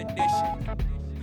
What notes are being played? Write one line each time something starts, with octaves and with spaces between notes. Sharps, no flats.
G#5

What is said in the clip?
edition.